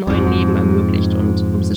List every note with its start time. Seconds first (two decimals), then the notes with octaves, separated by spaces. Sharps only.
0.07 F2 G#2